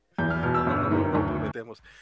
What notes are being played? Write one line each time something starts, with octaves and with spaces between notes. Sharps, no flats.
E2 G6
F6
B2 F6
E6
G1
F#2 D#3
D2